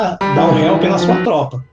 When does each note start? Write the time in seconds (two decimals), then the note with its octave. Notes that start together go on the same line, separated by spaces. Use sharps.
0.21 G3
0.36 E3
0.51 D#3
0.65 E3
0.80 F3
1.01 F3
1.09 F#3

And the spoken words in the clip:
dar um help na sua tropa.